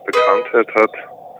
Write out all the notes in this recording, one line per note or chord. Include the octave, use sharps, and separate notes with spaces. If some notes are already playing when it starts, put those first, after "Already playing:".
G#4 B4 D#5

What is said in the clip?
Bekanntheit hat,